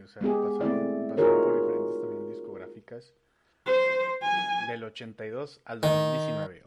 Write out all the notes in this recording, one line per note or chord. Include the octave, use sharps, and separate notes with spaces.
G#3 B3 G4 G#4
A3 C4 E4 D5
D#4 F4 F#4 G#4 A#4 C#5
C5
G#5
D#3